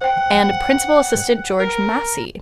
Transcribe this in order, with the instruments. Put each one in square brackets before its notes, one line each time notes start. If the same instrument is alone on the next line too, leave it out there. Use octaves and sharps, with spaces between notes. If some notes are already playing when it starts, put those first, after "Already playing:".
[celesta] C5 G5 [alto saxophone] F#5
[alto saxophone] A#4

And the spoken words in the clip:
and principal assistant George Massee.